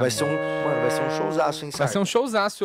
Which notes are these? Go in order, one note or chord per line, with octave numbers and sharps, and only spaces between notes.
D#3 C#5